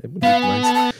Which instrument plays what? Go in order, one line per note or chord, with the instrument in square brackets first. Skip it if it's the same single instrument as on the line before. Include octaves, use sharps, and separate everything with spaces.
[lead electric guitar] B3 [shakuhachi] F5
[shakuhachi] G#5
A5
A5